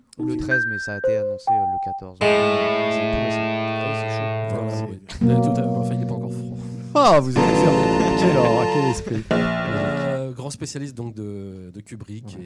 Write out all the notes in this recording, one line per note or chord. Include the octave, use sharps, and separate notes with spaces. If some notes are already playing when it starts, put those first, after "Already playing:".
D#4
G6
C5
G5
A2 G#3
B2 F#3 A#3
A1 D3 F#3 B3 F4 A5 A#5
A#1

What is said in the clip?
ou le 13 mais ça a été annoncé euh, le 14 mais euh, Hmm. donc c'est tout récent. Ah oui, c'est chaud. Voilà, oui. Tout à- enfin, il n'est pas encore froid. Ah, vous êtes dur. quel or, quel esprit. Euh, grand spécialiste donc de, de Kubrick Ouais.